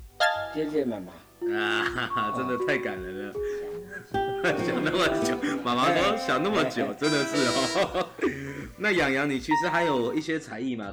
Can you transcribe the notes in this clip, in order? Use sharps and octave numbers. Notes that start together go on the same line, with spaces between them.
D#5 F5 G#5 A5 F6 A6
F4
C#6
F#4
G#4
G4
D#3 F#4
F3
E4 G4
B3
G4
C4 F5 C7 C#7
E4 G5
A#4 B4
C7
A#5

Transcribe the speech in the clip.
谢谢妈妈啊哈哈，真的太感人了。想那么久， 想那么久，妈妈说想那么久，真的是哦。那洋洋，你其实还有一些才艺嘛？